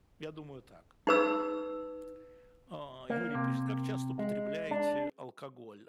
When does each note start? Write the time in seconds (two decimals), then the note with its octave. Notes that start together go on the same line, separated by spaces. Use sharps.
1.07 D#4 B4 E6
3.10 A#3
3.35 C3
4.19 G#3
4.71 D4